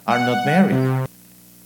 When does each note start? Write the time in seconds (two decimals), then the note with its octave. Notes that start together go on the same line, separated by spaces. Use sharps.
0.10 F#5
0.72 C3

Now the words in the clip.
are not married.